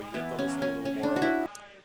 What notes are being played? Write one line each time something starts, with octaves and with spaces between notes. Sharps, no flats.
E3 B3 E4
C#4
C#4
C#4
D4
F#4
E4